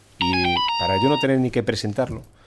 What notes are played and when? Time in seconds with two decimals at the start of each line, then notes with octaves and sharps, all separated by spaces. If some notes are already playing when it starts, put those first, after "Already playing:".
0.22 A#5
0.34 G#5
0.45 G5
0.57 B5
0.69 A#5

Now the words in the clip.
y para yo no tener ni que presentarlo,